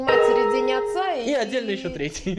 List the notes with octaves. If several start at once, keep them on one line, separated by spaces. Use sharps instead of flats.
G#4 A#4 B4 D#5 G5 A#5 E6